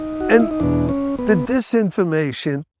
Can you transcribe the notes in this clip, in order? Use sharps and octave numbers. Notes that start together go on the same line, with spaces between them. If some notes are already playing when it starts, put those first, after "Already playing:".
Already playing: D#4
F#4
F4
E4
D#4
E2 B2 D4
C#4
B3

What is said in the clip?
And the disinformation,